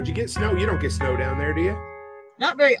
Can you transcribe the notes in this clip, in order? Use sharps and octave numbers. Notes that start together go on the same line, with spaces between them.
F2 A#2 B3
E2 G#2 F#4 C5 C#5
G#4 C#5 A5